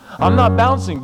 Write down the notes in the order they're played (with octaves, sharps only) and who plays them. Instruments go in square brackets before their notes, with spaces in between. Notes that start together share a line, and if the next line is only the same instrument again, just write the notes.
[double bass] F#2